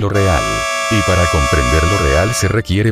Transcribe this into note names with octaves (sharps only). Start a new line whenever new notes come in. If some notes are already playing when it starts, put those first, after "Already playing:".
C#5 E5 D6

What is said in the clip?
lo real. Y para comprender lo real se requiere